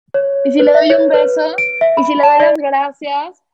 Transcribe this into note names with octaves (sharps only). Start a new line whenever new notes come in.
C#5
B4
E5
C#5
B4
D7
E5
B5
A5
D5